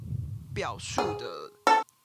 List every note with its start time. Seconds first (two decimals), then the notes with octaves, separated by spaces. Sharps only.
0.98 G#4
1.67 A4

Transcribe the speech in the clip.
表述的。